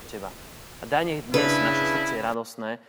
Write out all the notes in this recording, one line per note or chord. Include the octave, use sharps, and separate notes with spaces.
C#3 D4 E4 B4